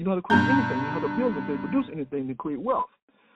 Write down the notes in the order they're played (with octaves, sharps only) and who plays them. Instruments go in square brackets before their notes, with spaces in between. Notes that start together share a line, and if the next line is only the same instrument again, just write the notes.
[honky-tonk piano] G2 B2 A#5 G6